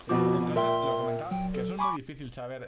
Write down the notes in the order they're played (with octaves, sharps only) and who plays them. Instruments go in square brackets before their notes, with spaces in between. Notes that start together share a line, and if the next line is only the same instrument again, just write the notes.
[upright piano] F2 B2 F3 [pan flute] F#4 [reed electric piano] D6
[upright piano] A#2 [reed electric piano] A#4 E5 G5 [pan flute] C6
[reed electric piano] F#3 [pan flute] G5
[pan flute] A4
[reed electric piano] G#5 B5 D6 [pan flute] C#6